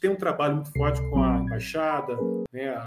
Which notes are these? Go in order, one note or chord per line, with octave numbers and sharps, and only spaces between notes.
C#2 C3 A4 C7
A#1 A#2 F#3 C4 B5 D7
G#6
B5
F#3 A#3 C#4 G#4 A#4 B4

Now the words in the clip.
tem um trabalho muito forte com a embaixada, né,